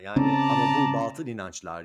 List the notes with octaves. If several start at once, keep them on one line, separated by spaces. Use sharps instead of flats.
C#3 C4 C#4 D5 A5 A#5